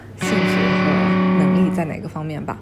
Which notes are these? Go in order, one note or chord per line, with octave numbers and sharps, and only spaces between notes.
F#3 D4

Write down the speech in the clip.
兴趣和能力在哪个方面吧。